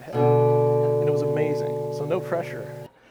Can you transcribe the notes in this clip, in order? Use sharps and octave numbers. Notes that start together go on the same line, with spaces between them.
B2 D3